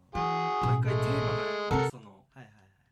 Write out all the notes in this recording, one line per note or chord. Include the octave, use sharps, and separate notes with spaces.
E3 F#4 G#4
A1 B2
G#3 A3
C3 C4 A4 A#4 F#5